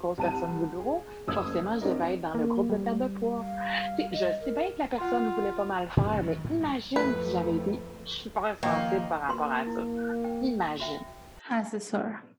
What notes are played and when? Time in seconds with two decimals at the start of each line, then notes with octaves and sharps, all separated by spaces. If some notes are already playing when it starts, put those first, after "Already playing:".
0.18 C2 A5 D#7
0.80 G#4
1.28 F#1 D#6 E6 G#6
1.81 C4 D4 F#4 A#4 D#5
2.35 A#3
2.70 G3
3.39 F5
4.13 D#5
4.41 A#4
4.98 F4 F#5 C6
5.97 F#2 A#2
6.12 C#2 A#2 C#4
6.26 D2 D#3
6.44 G#2 F#3 A#3
6.61 D#1 D#2 A2 G3
6.96 F2 A3 B4
8.63 D#3 F3 A#3
9.29 A#3 F#4 B4 C6
9.67 E4
10.24 G5
10.80 F#4 E5 G5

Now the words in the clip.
grosse personne du bureau, forcément, je devais être dans le groupe de perte de poids. sais, je sais bien que la personne ne voulait pas mal faire, mais imagine si j'avais été super sensible par rapport à ça. Imagine. Ah, c'est sûr.